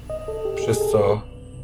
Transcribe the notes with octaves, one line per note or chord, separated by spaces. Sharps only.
D#5
A4
G4
G#4
G#4
A4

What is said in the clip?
Przez co